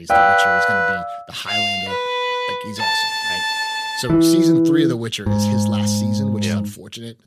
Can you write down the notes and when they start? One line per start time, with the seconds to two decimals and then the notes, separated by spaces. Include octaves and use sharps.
0.10 B4 D5 F5 G5 E6
1.46 F5
1.88 B4
2.78 A5
4.10 E3
5.26 G#2